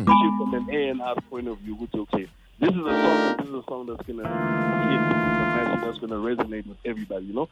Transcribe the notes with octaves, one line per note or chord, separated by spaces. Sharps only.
G#3 B3 G#5 B5 D6
A3 D4 D#4 F4 G4 A#4
D2 D#3 E3 G#3 A#3 F4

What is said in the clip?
especially from an A and R point of view. Which okay, this is a song and this is a song that's gonna hit the message, that's gonna resonate with everybody, you know.